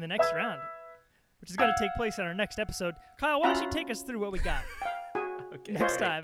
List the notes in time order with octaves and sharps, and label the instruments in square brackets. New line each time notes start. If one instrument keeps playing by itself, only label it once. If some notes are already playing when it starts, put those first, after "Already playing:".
[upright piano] B4 E5 E6 G#6
[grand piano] F5 F#5 E6 G#6
[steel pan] C#4 F4 F#4 E5 A#5 B5
F5 G5
F#4 G#4 G#5
F4 C5 C#5 D#5